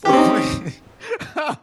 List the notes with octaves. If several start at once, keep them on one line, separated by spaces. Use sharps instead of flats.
C4 C#4 D#4 G4